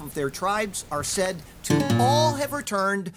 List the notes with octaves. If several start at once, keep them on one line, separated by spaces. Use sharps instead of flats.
D3
C#4
A#2